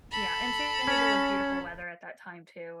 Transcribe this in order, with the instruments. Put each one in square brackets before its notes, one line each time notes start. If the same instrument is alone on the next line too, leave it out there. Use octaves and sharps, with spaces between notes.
[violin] A4 B5
[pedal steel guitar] C#4